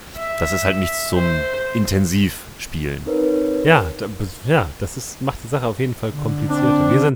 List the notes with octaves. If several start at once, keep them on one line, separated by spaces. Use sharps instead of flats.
E5
C5
C4 D#4 A#4 B4 C#5
D3
C4 D4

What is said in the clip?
das ist halt nichts zum intensiv spielen. Ja, da, ja, das ist, macht die Sache auf jeden Fall komplizierter. Wir sind